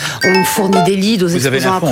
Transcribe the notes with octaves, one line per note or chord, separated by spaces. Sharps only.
G6 A#6 C#7
A5
D#3
A4 F5